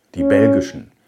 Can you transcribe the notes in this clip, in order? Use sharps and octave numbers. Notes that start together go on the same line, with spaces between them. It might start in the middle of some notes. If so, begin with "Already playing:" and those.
C#4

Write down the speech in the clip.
Die belgischen